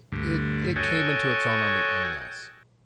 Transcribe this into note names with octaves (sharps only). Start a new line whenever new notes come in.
D2 G2
F#4 A4 C#5 D#5 G5 G#5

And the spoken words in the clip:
it it came into its own on the NES.